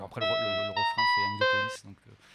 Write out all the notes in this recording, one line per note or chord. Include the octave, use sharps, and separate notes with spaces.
E5
A#5
B5
C5